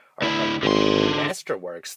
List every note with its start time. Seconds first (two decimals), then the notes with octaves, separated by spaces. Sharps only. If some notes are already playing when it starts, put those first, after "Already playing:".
0.22 D2 E4
0.63 G#1 D3 C6